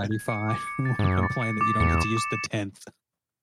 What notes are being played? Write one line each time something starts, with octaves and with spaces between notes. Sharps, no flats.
G#6
C#7
D6
C#7
A6
G#2
F#2 D6
A6
C#7
D6
E2 C#7
E7
D6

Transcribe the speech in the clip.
mighty fine. Complain that you don't get to use the tenth.